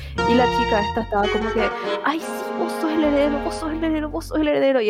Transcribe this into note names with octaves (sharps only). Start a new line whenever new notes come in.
F3 A#4 A#5
F#4 G#4
A3
G#3 A#3 F#4
A#3
G3 G#3 E4
G#3 A#3 C4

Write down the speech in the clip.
Y la chica esta estaba como que, ay sí, vos sos el heredero, vos sos el heredero, vos sos el heredero y